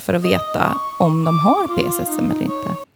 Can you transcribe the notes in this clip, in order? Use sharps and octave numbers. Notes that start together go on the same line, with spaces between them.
D#5
C#6
D6
F4
D#4
C#5